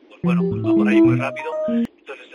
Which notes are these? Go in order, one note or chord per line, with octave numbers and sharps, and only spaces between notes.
F3
G4
A2
E4
G#3
E4
B2
D#5
A#5
D#5
A#3